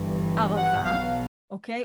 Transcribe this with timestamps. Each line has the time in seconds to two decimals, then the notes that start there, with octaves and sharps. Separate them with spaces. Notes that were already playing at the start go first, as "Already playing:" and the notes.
Already playing: G1 G2 E3
0.58 F#5
0.86 B1 B2 F#3 F5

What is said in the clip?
ערבה, אוקיי?